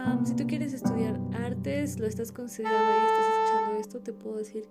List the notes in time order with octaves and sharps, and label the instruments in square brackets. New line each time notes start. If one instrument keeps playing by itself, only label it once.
[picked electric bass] C2 A#2 A#3 B3
F#2 B2 G3 B3
[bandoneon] A4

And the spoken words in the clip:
si tú quieres estudiar artes, lo estás considerando y estás escuchando esto, te puedo decir